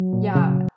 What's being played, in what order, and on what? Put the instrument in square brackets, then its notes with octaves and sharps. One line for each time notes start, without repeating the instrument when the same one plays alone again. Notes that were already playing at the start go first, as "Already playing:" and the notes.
Already playing: [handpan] F#3
[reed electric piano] A#2
[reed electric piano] C#3 [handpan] F#3